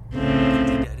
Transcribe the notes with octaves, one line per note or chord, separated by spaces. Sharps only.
A2 C#3 C4